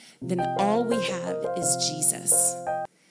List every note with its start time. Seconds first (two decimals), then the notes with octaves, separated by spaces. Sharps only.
0.22 C3 F3
0.39 D#5 G5
0.56 C5 F5
0.74 A#4
0.91 C5
1.09 C5
1.26 A#4 D#5
1.44 C5 F5
1.62 C3 F3 C5 F5
2.31 C5 F5
2.67 D#5 G5